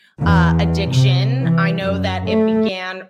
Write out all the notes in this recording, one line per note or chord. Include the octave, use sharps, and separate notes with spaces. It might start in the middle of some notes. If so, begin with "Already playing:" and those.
E2
C3
E3
F#2
A3